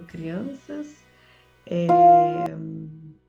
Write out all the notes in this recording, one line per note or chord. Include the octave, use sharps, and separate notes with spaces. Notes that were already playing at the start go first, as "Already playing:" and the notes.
F4